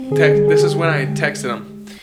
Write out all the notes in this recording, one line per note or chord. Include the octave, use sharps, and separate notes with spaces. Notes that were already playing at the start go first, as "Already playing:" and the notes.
Already playing: C4
D3 G#4
G3
G#4
D3 G4
D3
G#3